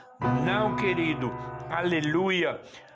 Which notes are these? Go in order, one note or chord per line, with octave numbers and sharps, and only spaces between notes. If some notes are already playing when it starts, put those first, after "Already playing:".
C#2 B2 B3 B5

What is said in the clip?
Não, querido. Aleluia.